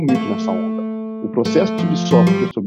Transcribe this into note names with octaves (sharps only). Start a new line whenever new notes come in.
A#3
A3
A3
F3
F3
G3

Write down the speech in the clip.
muito nessa onda. O processo de software sob